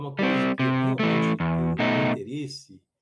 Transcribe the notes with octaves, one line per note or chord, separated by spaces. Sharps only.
G3 C4
C3
E3 A3
E2
B2 A3 D#4